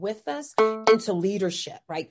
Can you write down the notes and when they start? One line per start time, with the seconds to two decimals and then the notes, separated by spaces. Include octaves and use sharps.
0.58 A3
0.87 A3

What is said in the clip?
with us into leadership, right?